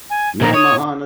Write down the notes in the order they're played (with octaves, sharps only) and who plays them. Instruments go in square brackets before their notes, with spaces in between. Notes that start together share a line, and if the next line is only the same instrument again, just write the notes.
[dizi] G#5
[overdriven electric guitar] A#2 F3 [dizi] A#4
[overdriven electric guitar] C#5 [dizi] D#6